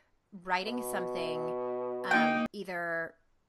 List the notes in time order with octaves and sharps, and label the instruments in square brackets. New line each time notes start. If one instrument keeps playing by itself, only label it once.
[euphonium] B2
[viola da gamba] A#3 D#4 [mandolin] G5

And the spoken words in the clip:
writing something um, either